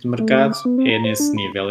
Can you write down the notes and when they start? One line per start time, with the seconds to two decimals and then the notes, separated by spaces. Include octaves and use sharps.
0.19 A3
0.37 A3
0.52 D6
0.65 B3
0.78 C4
0.90 A#5
1.04 C5
1.20 D4
1.37 B5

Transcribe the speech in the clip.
de mercado? É nesse nível,